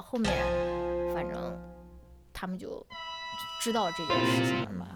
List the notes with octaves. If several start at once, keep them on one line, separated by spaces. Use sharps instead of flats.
B1 F3 C5 G#5
E5 B5
C3 A#3 E4 F4 C5